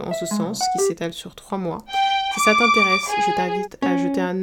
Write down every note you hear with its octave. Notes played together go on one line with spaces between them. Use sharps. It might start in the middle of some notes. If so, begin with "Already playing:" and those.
E5
G#3
C2
F#5
G4
G5
D6
G#4
C#4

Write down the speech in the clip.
en ce sens qui s'étale sur trois mois. Si ça t'intéresse, je t'invite à jeter un